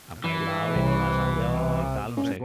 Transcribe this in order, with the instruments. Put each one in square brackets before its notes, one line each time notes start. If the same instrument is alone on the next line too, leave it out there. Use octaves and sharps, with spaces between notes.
[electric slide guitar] E3
[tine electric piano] C2
C#4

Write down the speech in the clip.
Amb Kyle Lowry, no vas allò, ah, tal, no, sé, què.